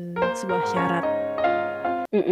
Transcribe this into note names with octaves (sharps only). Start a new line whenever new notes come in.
A#4
A#3 C5
A#4
G#2
C#4 C#5
G#2 D#4 D#5
D#5
G#2 F4 F5
C4 F4 F5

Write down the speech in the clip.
sebuah syarat.